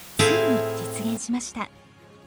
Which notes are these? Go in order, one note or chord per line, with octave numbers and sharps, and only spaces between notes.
A2 C4 E4 G#4 F5 A5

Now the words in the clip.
ついに実現しました